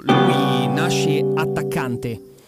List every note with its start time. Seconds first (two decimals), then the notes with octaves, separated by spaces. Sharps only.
0.09 C#3 G3 B3 G4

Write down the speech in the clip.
Lui nasce attaccante.